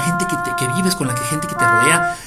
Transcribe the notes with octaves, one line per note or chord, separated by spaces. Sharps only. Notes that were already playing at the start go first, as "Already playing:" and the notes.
Already playing: F4
D4
F4